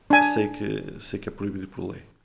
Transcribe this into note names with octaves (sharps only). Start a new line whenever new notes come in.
D4 G#5